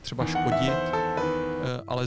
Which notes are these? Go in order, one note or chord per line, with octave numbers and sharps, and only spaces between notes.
E2 D#3
F#5
E5
C5
A4
E2 D#3 B4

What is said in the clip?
třeba škodit, eh, ale